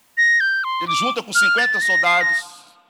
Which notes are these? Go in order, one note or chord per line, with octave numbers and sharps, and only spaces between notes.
A#6
G6
C6
D6
F6
A6
A#6
C7
A#6